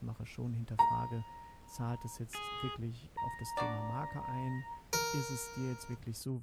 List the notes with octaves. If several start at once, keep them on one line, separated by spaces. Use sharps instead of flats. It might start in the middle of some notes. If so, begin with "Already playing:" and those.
A#5
G#4
A#5
D4 F#4 D5
A#4